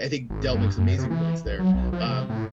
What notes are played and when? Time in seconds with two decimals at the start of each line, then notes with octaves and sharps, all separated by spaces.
0.30 G#1
0.55 G2
0.78 F#2
0.98 C3
1.10 E3
1.46 A#1
1.59 F#3
1.74 B1
1.93 F3
2.07 C3
2.29 A2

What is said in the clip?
I think Del makes amazing points there. Um,